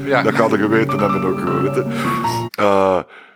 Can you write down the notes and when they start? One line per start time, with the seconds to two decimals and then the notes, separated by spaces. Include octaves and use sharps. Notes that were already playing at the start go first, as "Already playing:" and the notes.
Already playing: C#3 G3
0.11 C#4
0.30 A#3
0.50 G3
0.69 C#3
0.89 C#4 D6
0.99 E6
1.08 A#3 D6
1.28 G3
1.47 C#3 E6
1.67 C#4
1.86 A#3
2.05 F3 C#6
2.24 A#2 A#5